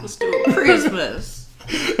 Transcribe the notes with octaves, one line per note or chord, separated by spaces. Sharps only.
A#4
C5
E5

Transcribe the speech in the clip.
Let's do it. Christmas.